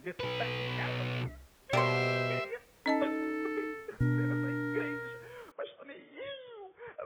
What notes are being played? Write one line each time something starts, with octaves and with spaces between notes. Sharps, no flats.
B1 B4
B2 G3 A#3 G4 C5 E5 C6
C#4 D#4 A4 D#5 A5
B2 D4 A#4